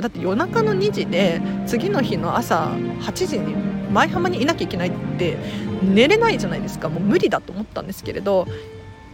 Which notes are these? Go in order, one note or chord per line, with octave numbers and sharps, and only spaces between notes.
A#2 G#3 G#4
D3 G3 A#3 G#4
C3 G3 A#3
D3 F3 A#3 F4
C3 G3 A#3 D4
D3 F3 A#3 D#4
A#2 G#3 D#4
A#2 F3 G#3 F4
C3 F3 A#3 F4
A#2 F3 A#3
D3 G#3 D#4
D#3 G3 A#3
C3 D#3 G3
A#2 F3 A#3 D#4
A#2 F3 A#3 G4
C3 F3 G#3
D3 G3 A#3 C4
A#2 G#3 D#4
A#2 F3 G#3 F4
D3 F3 G#3 F4
D3 G3 A#3 D#4
D#3 A#3
C3 D#3 G3